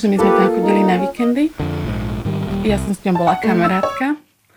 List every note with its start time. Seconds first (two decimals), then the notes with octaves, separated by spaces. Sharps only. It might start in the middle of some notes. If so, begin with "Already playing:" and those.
0.18 A#3 F4 G4 A4 B4
0.62 D#4
0.96 C#4
1.19 D#5
1.60 F2 D3
1.85 A#1 G#2
2.25 G#2 D#3 G3
2.47 D#1 G3
2.68 C2
3.15 A5
3.27 F#5
3.43 A3
3.64 E6
3.83 C#5